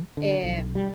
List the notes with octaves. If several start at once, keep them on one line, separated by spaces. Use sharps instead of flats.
D3
B1
G3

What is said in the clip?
eh,